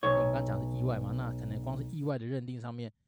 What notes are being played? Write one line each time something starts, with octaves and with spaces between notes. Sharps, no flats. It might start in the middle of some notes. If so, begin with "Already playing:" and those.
B1 C#5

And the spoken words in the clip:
就我们刚刚讲是意外嘛，那可能光是意外的认定上面